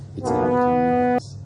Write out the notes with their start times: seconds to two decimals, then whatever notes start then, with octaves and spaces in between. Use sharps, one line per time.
0.23 B1 B2 A#3 B3